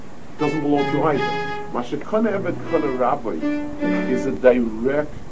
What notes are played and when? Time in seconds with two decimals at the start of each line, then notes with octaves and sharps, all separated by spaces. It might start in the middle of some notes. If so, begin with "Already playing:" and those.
0.39 A4
0.77 C#3 E3 G#4
1.15 G#4
2.29 B2 F#3
2.66 E4
3.41 D4
3.79 A2 F#3 D4